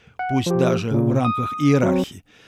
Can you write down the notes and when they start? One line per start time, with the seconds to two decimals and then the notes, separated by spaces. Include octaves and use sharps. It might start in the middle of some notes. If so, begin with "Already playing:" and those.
0.19 F#5
0.46 F3 G4
0.91 A#2 C#3
1.25 D#6
1.83 F#3 C4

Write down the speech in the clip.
пусть даже в рамках иерархии